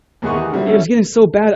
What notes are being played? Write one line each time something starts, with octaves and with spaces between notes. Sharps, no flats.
D#2 E3 G#3 G#4 F#5 C#6
G4
D3 F#3 G3 C4 E4 F#4
C#4 E4 A4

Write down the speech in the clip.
it was getting so bad.